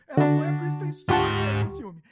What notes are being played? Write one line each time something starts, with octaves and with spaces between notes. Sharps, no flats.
D3 D4 F#4
D2 G#2 F4 G4 F#5 A5 C6 C#6